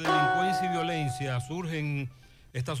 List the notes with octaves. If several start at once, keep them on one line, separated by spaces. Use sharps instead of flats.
D#3 F#3 F#4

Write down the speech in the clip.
delincuencia y violencia surgen estas